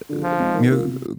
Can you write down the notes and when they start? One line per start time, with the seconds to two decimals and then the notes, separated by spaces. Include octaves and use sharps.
0.09 D3 F3
0.24 D3 F3
0.39 G#3 C4 D#4
0.54 D#3
0.70 A#3 F4
0.85 C3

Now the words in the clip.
mjög